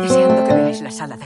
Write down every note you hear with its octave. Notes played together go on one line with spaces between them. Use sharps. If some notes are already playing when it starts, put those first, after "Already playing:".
Already playing: F#3
C4
A3
D3